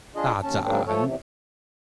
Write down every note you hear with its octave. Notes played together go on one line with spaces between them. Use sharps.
D4 F4 G#4 D#5
D#2 C#4 A5
G#2 C#3 F#3 A#3 C4 D4
F3 A3 A4 C#5
E2 C3